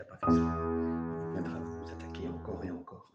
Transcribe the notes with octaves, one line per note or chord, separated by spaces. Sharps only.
E2 D#6